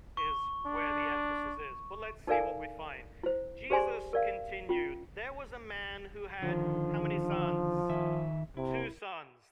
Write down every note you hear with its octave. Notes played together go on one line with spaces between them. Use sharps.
C#6
D4
D#4 A4 A#4 D5 F5 G#5
E4 C5
G4 G#4 C5 D5 G#5 C6
A#4 D5 F5
C#4 F4
D3 D#3 F3
D#3 E5 G#5
C3 E4